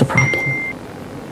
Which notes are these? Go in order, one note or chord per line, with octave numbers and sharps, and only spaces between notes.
C7